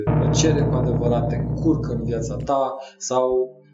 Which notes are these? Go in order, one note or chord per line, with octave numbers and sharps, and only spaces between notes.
B1 A#2 D3 D#3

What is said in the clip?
plăcere cu adevărat, te încurcă în viața ta sau